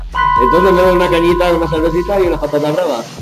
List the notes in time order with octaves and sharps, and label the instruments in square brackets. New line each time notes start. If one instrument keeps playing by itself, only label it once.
[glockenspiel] B5 C6 F#6 B6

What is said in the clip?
Entonces me doy una cañita, una cervecita y una patata brava.